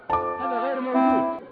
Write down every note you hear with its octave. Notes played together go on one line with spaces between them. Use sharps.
F2 A5 D6
F4
C4 E4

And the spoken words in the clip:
هذا غير موجود.